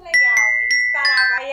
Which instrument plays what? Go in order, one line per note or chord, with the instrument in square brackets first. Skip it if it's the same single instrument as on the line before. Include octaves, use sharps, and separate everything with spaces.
[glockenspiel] B6
C7
B6
A6
G6